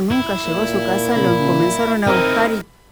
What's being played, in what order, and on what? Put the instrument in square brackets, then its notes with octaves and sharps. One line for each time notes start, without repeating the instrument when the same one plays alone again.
[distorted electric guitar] E4
[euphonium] A#2
[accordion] C4 A#4 [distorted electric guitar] D#4 E4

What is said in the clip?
nunca llegó a su casa, lo comenzaron a buscar y